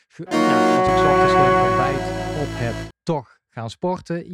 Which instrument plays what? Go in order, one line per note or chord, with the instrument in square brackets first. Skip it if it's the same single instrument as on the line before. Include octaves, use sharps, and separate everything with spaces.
[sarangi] F#3 [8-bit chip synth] A#3 D#4 F4 [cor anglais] F#4
[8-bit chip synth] A1 E4